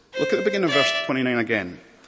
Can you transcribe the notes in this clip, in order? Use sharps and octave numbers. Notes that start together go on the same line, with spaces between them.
C5
D5 E5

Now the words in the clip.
Look at the beginning of verse 29 again.